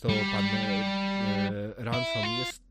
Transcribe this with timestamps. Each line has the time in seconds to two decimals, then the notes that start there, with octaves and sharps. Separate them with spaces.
0.09 G3
1.93 E4
2.24 F4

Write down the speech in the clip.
to, pan e, e, Ransom jest